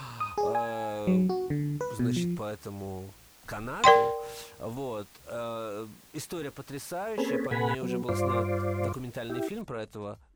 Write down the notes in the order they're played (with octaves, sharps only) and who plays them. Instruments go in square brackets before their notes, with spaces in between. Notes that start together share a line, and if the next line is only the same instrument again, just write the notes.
[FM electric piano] D#6
G#4
G#5
F#3
F#4
D3
B4
B2
F3
[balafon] A#4 D5 G5 C6
[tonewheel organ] A#3 C4 C#4 G#4 A4 B4
A#2 A4 B4 F#5 G#5 B5
F#3 B3
G2 F4 C5 D5
E4 G4